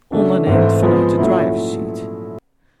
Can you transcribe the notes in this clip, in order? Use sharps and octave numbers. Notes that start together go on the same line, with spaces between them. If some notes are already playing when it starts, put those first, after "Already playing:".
C#3 F#3 A3 D4
G#2 E3 A3 C4
F3 G#3 B3
A#2 F#3 A3 C#4 E4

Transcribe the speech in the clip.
onderneemt vanuit de driver's seat.